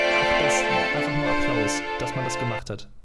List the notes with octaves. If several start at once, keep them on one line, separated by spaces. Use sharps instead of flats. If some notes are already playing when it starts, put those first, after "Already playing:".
Already playing: A3 C4 F4 A4 D5
A4
D4 F4 A4
C5
A4
A4
A3 F4 A4 C5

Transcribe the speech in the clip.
auch das einfach nur Applaus, dass man das gemacht hat.